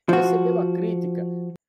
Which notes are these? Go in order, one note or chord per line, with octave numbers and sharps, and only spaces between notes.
F3 F#4